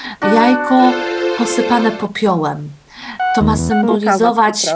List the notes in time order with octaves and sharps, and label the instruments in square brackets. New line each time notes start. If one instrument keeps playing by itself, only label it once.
[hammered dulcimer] D4 F#4
[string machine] F4 A4 C5
[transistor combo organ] F#5
D#2
E2
F#5
A#3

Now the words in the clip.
Jajko posypane popiołem. To ma symbolizować,